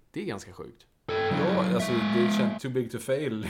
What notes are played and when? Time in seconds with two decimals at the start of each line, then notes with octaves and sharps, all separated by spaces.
1.09 A4 G5
1.31 F#3 E4
1.80 G#3 E5